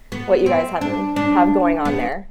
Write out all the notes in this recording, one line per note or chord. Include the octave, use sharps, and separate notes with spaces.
B3
C4
D4
D4
B3